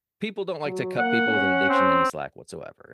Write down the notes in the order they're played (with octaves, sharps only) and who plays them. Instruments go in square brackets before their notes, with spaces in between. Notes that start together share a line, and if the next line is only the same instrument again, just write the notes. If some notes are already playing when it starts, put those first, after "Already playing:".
[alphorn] F#3
[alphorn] A#3 [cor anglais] F#5
[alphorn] C#4
[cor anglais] C4